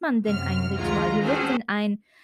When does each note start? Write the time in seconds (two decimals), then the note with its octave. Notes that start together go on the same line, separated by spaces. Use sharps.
0.25 F#2 C3 F6
0.76 D2 D#3 G#3 F4 A#5
1.21 C4 C#4 F#4 G#4 A4 C5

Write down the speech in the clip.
man denn ein Ritual? Wie wird denn ein,